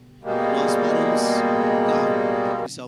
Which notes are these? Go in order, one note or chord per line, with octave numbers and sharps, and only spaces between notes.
B2 G3 G#3 A#3